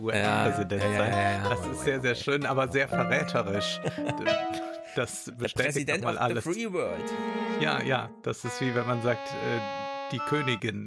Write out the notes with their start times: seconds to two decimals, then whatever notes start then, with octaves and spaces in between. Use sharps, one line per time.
0.23 C#3 F3 C#4
0.81 C4
1.12 F4
1.45 B4
1.63 D#4
2.41 C#4
2.92 F3 D5 F5
3.55 D#5
3.98 D4
4.26 E4 D#5 E5 F#5
6.85 G3 A3 A#3 G#4 A#4
8.45 B3
8.92 C#4
10.18 D4 E6